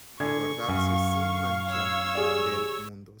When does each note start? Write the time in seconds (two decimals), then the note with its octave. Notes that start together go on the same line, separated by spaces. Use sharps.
0.20 D3 G#5 C#6 G#6
0.69 F#2 F5 G#5
1.69 C#5 E6
2.15 G4 G#4 D5